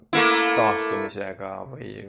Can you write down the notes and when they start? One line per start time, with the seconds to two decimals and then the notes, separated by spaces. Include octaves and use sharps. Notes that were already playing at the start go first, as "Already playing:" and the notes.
0.13 A3 A#3 E4